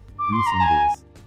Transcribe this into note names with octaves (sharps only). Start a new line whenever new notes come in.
D6
C6
A#5
G#5